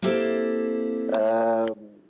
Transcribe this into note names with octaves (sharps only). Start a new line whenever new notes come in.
A#3 C4 E4 G4 A4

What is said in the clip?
Mm. Uh,